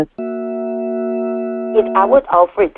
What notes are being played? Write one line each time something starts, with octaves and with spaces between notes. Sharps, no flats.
A#3 F#4 E5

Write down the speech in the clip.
as it, I would offer it